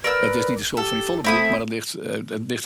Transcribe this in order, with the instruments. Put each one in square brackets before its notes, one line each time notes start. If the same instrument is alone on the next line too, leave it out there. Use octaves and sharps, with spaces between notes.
[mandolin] A#4 D5 E6 [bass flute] B4
[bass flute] G4 [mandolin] A4
[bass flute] A3 [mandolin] C4 E4 D#6